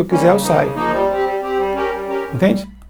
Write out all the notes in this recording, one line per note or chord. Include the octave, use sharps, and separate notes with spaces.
G3 A#3 C#4
C#3
F3 A#3 D#4
C#3
F3 A#3 D#4
G3
C4 G4
G3
C4 G4
G3
C#4 G4 A#4
G3
C#4 G4 A#4
F2
C#3 G3